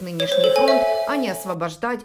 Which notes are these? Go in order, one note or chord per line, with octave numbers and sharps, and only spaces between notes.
C#5
C5
A4
G#5
E5